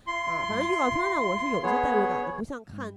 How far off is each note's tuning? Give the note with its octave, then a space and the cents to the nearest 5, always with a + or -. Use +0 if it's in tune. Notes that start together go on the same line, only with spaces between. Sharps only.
F4 -45 C6 +0
B3 +0 G#4 +20 C#5 -5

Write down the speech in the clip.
啊，反正嗯。预告片儿让我是有一些代入感的，不像看嗯。